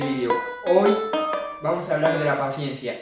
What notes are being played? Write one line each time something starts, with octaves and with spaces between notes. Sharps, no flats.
C4
B4
C#4
A4
D#4
D5
D4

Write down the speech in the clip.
vídeo. Hoy vamos a hablar de la paciencia.